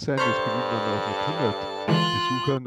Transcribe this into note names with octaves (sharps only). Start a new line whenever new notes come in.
G2 A4 C5 C#5 A#5 F6 B6
D3 E3 G#3 F4 F#6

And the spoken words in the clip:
sein, es genügen dann auch mit 100 Besuchern